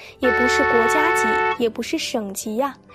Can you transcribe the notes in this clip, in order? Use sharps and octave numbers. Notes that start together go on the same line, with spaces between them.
F#4 A4 A5 C#6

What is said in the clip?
也不是国家级，也不是省级呀，